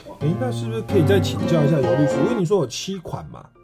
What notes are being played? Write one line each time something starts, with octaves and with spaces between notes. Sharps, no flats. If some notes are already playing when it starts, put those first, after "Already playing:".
A#2
D2 G2 C#3 G3 B3
F#3 A#3 C4 E4
G#4 C5 D#5 F#5 G#5 A#5
A#3 C#4 E4 F4 A4 A#4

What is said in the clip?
哎，那是不是可以再请教一下尤律师？因为你说有七款嘛，